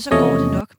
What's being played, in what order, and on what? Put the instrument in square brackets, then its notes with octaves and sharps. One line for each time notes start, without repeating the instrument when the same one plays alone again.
[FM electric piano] E2 C3 F3 A3 C#4 C#5 D#5